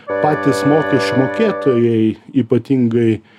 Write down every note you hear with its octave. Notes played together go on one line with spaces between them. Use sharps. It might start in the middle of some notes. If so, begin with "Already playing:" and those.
G2 B4 C#5 D5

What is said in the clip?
patys mokesčių mokėtojai ypatingai